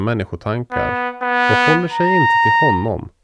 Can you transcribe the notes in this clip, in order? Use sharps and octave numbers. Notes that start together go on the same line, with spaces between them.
B3
B3
A#5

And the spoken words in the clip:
människotankar och håller sig inte till honom